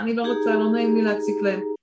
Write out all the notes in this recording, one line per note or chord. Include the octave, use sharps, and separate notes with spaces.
D#4 G4 G#4 A#5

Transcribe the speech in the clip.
אני לא רוצה, לא נעים לי להציק להם,